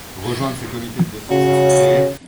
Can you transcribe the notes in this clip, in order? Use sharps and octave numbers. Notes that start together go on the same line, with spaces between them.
C#3 F#4 C#5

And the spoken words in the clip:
rejoindre ces comités de défense et en créer,